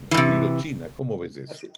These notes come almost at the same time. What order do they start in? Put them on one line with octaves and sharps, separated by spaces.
E3 G#2 C3